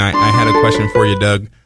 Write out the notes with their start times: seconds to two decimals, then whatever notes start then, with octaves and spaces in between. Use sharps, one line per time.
0.14 D4 C6
0.34 D4
0.54 A4
0.74 B4
0.95 B4